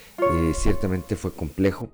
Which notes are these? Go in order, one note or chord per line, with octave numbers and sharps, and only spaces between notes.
F4 C#5